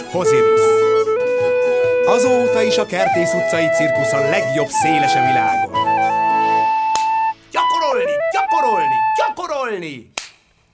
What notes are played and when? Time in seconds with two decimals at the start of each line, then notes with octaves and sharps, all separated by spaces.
0.24 A4
1.06 A4
1.16 B4
2.99 E5
3.06 G5
3.14 E5
4.73 A5
4.82 G5
5.74 B5
5.85 A5
5.97 G5
6.10 A5
7.56 B5
7.92 B4
8.05 D5
8.20 E5
8.33 G5
8.48 A5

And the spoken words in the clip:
Hoziris. Azóta is a Kertész utcai cirkusz a legjobb széles világon. Gyakorolni, gyakorolni, gyakorolni!